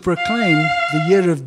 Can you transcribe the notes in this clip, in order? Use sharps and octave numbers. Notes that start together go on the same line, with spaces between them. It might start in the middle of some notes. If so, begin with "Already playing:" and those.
F5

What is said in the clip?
proclaim the year of